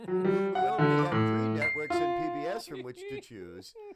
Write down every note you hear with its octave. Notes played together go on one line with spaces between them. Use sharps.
F#3
G3
F#5
D3
D6
A2
C7
F4